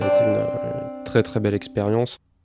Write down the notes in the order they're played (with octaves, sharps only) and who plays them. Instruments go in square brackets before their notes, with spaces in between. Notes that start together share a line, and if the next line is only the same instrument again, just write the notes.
[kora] C4 D4